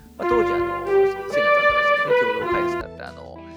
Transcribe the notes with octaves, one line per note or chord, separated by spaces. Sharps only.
F4
G4
D5
B4
F4